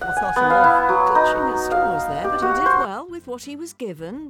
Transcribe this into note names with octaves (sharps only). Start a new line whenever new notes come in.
F#5
G#5
B3
F5
E4
F#3
D#4
F5
G4
F#4
C5